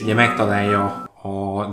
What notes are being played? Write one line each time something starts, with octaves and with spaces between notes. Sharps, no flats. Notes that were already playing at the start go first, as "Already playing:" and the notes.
Already playing: C2 B2 F#3 A#3 D6
E6
D#6
E6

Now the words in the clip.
ugye megtalálja a